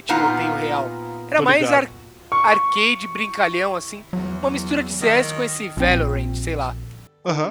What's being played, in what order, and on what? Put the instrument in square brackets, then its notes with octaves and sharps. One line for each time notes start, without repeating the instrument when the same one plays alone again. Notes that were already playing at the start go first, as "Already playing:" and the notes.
[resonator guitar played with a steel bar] A#2 B3 D#4 F4 F#5 A#5
[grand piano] C#6
[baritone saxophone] E2 [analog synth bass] F#3
[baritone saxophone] D#3
[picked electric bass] A#1 C4